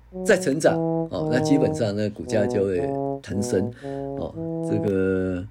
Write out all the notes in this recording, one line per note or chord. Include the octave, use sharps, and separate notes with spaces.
F#3
E3
D#3
B2
C#3
B2
C#3
E3